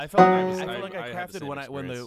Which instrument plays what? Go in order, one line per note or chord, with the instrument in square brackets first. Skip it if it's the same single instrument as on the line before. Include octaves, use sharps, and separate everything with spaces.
[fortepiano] F#3 F#5 D#6